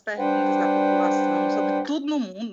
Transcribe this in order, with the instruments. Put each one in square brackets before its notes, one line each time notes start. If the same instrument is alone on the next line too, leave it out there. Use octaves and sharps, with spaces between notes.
[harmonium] G3 D4 B4 C5 F#5 G5